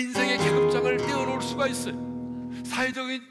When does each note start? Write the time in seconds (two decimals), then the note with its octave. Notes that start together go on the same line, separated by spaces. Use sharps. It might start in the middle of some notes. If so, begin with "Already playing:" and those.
0.15 G3 C#4
0.38 E2 D#3 F4 G#4 G#5
0.99 B2 A#3